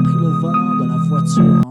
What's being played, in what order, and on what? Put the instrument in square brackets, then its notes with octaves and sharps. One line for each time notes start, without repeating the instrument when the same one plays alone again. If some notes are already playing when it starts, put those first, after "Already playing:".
Already playing: [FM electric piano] C3 E3 G#3 B3 D#6
D#6
C#3 F3 A3